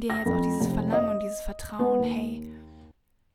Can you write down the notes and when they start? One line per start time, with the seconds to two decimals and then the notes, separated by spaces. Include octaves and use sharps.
0.10 A#6
0.26 F2
0.61 F1
0.93 D#5
1.79 B3
1.99 D#2